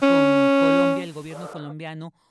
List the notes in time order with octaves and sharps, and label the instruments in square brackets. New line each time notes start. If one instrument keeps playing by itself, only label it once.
[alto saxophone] C#4